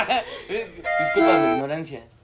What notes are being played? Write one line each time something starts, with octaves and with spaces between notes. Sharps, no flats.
D#5 F5
E4 A4 G5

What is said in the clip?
Eh, Disculpa mi ignorancia.